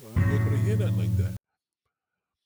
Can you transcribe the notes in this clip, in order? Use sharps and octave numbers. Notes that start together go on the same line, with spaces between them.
F#2 A2 F#3